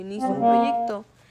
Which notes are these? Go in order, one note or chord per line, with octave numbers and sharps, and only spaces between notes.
C4
G3
C#3
A#3